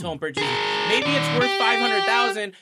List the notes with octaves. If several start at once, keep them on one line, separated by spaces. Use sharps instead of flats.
G#4 A#4
D#3 D5
G4